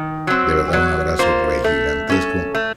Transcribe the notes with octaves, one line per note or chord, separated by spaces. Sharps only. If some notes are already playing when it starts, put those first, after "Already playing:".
Already playing: D#3
F#3 C4
F#3
A#3 F4 C5
A3
C#4 A4
A3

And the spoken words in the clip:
de verdad un abrazo re gigantesco